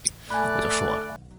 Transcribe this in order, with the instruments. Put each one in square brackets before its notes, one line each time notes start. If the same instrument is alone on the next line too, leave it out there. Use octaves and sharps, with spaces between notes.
[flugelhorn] A3 [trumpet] D5 [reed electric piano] G#5 B5 [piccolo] F#6